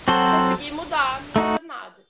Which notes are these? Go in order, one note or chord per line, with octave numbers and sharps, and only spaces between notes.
F#3 C4 F#4 A4 C5
A3 D#4 F#4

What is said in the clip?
conseguir mudar a minha jornada.